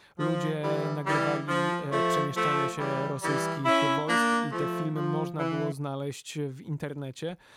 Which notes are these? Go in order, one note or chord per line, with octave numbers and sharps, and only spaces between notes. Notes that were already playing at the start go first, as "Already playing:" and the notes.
F3
E3 G3
E3 G3
F3
F3 A3
F3 A3
E3 G3
E3 G3
C#4 E4
A#3 D4
F3 A3
F3
E3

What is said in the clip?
Ludzie nagrywali e, przemieszczanie się rosyjskich wojsk i te filmy można było znaleźć w internecie.